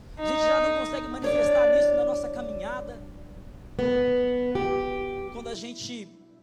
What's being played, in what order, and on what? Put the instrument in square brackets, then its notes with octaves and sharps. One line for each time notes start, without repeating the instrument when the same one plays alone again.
[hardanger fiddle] D#4
[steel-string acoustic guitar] D4 C#5 D5
B3
G4